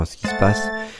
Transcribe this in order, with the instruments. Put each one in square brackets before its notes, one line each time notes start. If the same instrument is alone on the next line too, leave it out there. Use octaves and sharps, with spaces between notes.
[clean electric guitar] G#3 C5 F#5 [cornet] A3 [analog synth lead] A6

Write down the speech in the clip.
à ce qui se passe,